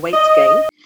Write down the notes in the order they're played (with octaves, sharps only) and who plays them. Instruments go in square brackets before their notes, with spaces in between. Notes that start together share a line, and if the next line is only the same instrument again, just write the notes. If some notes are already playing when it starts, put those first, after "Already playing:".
[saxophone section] D#5